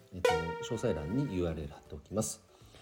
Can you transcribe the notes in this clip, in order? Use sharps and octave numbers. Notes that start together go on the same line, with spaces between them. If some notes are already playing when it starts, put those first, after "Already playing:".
A#4 B4 F#5